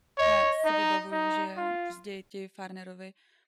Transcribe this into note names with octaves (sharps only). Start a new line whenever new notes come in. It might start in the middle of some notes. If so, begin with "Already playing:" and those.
C#5 D#5
D#4
D#4
F4